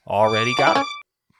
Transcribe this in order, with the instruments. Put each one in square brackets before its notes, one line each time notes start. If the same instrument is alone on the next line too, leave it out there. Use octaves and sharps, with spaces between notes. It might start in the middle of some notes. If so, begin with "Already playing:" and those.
[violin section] D6
[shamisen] F#4
E4
C#4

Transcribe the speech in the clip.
already got it.